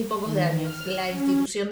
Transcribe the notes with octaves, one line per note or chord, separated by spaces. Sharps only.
D#3
F6
C#4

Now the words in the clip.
y pocos de años, la institución